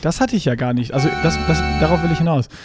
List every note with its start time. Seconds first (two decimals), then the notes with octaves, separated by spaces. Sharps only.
0.97 D2 F#4 F#5 G5 E6 C#7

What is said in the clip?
Das hatte ich ja gar nicht. Also das, das, darauf will ich hinaus.